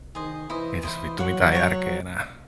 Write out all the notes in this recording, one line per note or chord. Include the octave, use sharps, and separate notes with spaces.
D#3 G#4 C5 D#5
E3 E4 C5 D#5
E3 E4 C5 D#5
F#3 F#4 C#5 F#5 C#6
F#4 C#5 F#5 C#6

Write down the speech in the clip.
ei tässä vittu mitään järkeä enää.